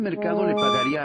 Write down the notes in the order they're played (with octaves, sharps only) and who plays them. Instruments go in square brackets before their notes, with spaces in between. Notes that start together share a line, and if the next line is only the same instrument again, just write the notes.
[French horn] G#3
[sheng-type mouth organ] D6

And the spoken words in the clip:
mercado le pagaría